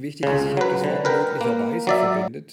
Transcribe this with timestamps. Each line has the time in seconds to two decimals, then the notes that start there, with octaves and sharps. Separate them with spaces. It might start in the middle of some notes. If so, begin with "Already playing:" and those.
0.23 C#2 C#3
0.57 F#3 B4
0.84 D3
1.05 A#4 B4 G5
1.41 A#3
1.87 F#3 D5 E5